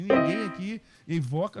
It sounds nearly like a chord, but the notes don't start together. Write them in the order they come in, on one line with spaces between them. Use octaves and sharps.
C4 E4 D#5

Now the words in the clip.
ninguém aqui invoca